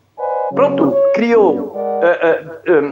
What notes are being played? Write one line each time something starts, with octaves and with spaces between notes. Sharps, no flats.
B4 C5 D5 D#5 F#5 G#5
C#3 F#3 C#4
C#5
F#2 G3 B3 C#4 D4
G#3 A#4 D5 F#5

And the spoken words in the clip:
pronto, criou,